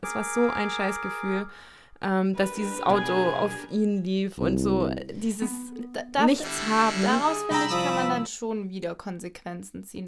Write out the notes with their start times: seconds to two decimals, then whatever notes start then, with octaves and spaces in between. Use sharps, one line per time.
0.03 G#4 A#4 D6
2.36 D4 G4 A#4 B4
2.89 B1 B2 G#4 G#5
4.38 C2
5.42 B3
6.44 D3 G3 E4
7.29 G#4
7.51 C2 G4 D#5 G5 A#5 B5 E6
7.70 F3 D5 D#6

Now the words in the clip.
Es war so ein scheiß Gefühl, ähm, dass dieses Auto auf ihn lief und so dieses da, Nichts haben. Daraus, finde ich, kann man dann schon wieder Konsequenzen ziehen.